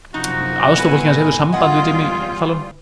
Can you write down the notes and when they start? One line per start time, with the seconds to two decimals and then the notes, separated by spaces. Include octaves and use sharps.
0.14 F#2 C3 F3 D#4 F#4
0.78 A2 G#3 B3 E4 B4 G#5
1.52 E2 G3 F4 G#4 D#5 F#5